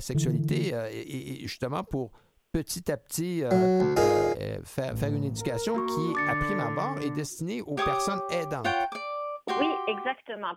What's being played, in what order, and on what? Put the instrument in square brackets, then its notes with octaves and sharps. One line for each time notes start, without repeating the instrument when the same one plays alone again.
[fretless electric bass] D3 E3
[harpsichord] F#3
D2
D#4 F4 G#4 A#4
[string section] A1
A#4
[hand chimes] A#3 F#4 C#6
[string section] D3 D4 [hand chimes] D6 A6 C#7
[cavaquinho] G4 C#5 D6 D#6
F4 C#5 F#5 G5
D5 D6
F#4 G4 C6